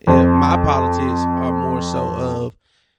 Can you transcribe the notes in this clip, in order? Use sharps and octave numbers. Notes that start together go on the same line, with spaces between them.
F2 C5